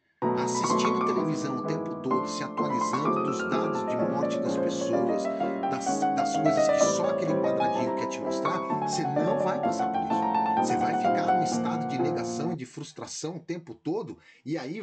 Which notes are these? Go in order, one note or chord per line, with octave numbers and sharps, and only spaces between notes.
B2 F#3 A3 A#5
A#5
B5
C#6
B2 F#3 A3 C6
C#6
D6
D#3 G#3 B3 E4 G#4
D#3 G#3 B3 E4 G#4
F3 A3 D4 C6
F3 A3 D4 C6
B5
C6
C#6
F#3 A3 C4 E4 G#4 D6
D#6
E6
F6
F#3 A3 C4 E4 G#4 E6
D6
A5
D#5
A#2 F3 G#3 C#4 D5
D5
C#5
A#2 F3 G#3 C#4 C5
C5
C5
C#5
G3 A#3 C#4 F4 D5
D#5
E5
G3 A#3 C#4 F4 F5
G5
D#3 G#3 C#4 F#5
F#5
F5
D#3 G#3 C#4 F5
E5
D#5
D5
A2 E3 G3 C4 D5
C#5
A2 E3 G3 C4 C#5
D#5
G#5
G3 C4 E4 A5
A#5
B5
G3 C4 E4
C#6
D3 F#3 A3 A5
G#5
G5
F#5
D3 F#3 A3 D5
C#5
D5
A2 F3 A3 C#4 F4 F5
F#5
G5
A2 F3 A3 C#4 F4 A5
A#5
A5
A5
A#2 G3 C4 D#4 G5
F#5
F#5
F#5
A#2 G3 C4 D#4 F5
F#5
A#2 F3 A#3
A#2 F3 A#3